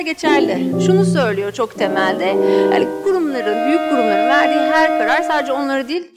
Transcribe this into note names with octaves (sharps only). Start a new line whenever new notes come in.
A#3 C#4 E4 F4 G4 G#4
F#3 C4
A#2 F3 F#4 G4 D5
D#3 F#3 G#3 A#3 D4 D#4
D2 G3 D#4 F#4 G4 B4
D#4 F5